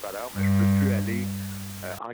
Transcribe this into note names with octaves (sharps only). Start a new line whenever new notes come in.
G2